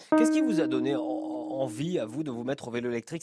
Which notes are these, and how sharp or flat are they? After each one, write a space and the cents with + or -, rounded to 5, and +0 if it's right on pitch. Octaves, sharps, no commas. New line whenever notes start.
D#4 +5